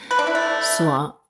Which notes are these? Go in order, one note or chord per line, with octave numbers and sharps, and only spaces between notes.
B4
D4
E4
A3